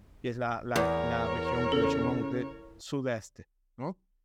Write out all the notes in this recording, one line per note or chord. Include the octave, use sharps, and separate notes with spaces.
E2 A#4 C#5
C#3 A4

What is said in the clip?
Y es la, la, la, región que le llamamos de sudeste, ¿no?